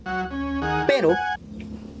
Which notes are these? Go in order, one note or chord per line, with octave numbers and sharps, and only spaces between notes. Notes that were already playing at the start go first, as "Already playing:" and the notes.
F#3 F#5
C#4
D#3 G#4 F#5
G4
F#5 G#5